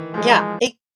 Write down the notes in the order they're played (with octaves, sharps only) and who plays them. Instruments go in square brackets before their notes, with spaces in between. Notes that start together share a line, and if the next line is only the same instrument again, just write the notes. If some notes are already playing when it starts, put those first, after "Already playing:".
Already playing: [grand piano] D#3 E3
[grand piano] F3 [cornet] G#3